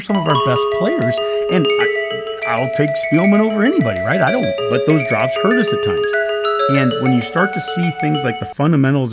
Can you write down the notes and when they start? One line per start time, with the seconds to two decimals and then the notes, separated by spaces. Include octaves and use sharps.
0.09 E5
0.15 B5
0.26 G#4 B5
0.35 C#6
0.40 G#4
0.56 G#4
0.72 E5
0.87 E5
1.02 E5
1.18 G#4
1.34 G#4
1.49 G#4
1.65 G#4
1.70 C#7
1.80 A4 B6
1.96 E5
2.11 A4
2.27 A4
2.42 E5 D7
2.57 E5
2.73 E5
2.88 E5
3.03 E5 C#7
3.14 E5 D7
3.24 C#7
3.35 E5
3.50 A4
3.65 A4
3.81 E5
3.96 E5
4.12 E5
4.27 C#5 D7
4.43 C#5
4.58 G#4
4.75 C#5
4.90 E5 C#7
5.00 D7
5.05 E5
5.10 C#7
5.20 E5
5.36 G#4
5.51 G#4 A6
5.68 G#4
5.83 G#4
5.97 G#4
6.04 G#6
6.13 E5 F#6
6.29 G#4
6.44 G#4 E6
6.59 C#5 E6
6.75 D5
6.91 A4
7.06 F#5
7.22 F#5
7.37 A4 F#6
7.53 F#5
7.68 A4
7.83 F#5
8.00 F#5
8.14 A4
8.30 F#5